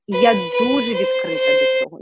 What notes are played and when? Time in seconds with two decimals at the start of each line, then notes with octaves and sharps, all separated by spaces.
0.12 B4
0.53 B4
0.94 C5
1.35 C5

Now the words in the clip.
І я дуже відкрита до цього.